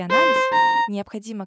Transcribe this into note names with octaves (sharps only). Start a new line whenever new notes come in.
C5
A#5